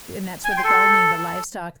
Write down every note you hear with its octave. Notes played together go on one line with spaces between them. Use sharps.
G#5
G5
C6
A4